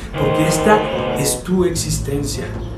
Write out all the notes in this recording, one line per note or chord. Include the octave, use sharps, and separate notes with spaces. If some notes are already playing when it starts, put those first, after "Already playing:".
D2 D#3 C5
B2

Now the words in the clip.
porque esta es tu existencia.